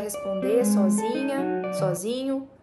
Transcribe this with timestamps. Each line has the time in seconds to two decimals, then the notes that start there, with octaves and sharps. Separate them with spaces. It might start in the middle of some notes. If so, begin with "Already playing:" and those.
0.14 D5
0.42 C4
0.61 G#3
0.98 A4
1.15 D#4
1.38 F#3
1.64 D5
1.79 D#3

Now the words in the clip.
responder sozinha, sozinho,